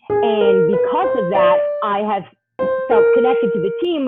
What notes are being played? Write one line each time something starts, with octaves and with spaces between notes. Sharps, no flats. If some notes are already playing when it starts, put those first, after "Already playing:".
G#4
A#4
B4
C5
D5
C5
A#4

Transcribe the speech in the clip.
And because of that, I have felt connected to the team.